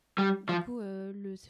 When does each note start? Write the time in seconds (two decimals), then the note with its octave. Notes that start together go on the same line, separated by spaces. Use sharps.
0.18 G3
0.49 F3